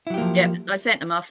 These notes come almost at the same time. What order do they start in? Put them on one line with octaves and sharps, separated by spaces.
E4 F#3 G4 A#3 F3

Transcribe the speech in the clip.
Yep, I sent them off.